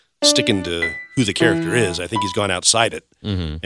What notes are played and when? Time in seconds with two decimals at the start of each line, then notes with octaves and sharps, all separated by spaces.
0.22 D4
0.82 B6
1.40 E3
2.16 B5